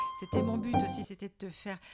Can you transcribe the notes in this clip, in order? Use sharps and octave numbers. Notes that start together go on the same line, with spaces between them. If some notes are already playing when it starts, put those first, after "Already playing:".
Already playing: C6
G2 D#3 F#3 C4
G2 D#3 F#3 C4 G5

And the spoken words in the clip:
C'était mon but aussi, c'était de te faire